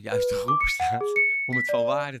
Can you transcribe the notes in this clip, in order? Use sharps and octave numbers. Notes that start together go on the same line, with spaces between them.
B4
D6
C#7
F#5
G#4
C#7
B6
D5